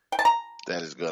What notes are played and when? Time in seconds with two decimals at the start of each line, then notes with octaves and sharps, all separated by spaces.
0.12 G5
0.19 A5
0.25 A#5